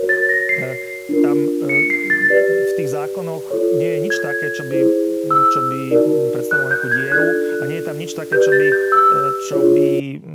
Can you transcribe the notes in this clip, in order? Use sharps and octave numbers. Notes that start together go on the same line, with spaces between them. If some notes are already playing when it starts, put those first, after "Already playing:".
Already playing: F#4 A#4 C#5
A6
A#6
C7
D4 F4 A#4
C#7
C7
A6
G4 B4 D5
F4 A4 C#5
G#6
E4 G#4 C5
E6
D#4 F#4 A#4 D5
F#6
G6
G#6
D4 F4 A4 D5 F#6
G4 B4 D5 G6
A6
G6
E6
D4 F4 G#4 C#5